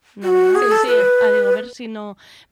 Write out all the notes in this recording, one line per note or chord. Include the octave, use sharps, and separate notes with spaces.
F#4
G#4
A4
B4